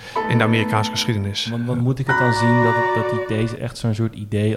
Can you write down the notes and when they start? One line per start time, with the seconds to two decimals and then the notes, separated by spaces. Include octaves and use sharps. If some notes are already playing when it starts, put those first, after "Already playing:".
0.15 A3 B3 D#4 A4 B5
2.09 F#4 D5 A#5 B5 F#6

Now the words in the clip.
in de Amerikaanse geschiedenis. Want, moet ik het dan zien dat, het, dat die deze echt zo'n soort idee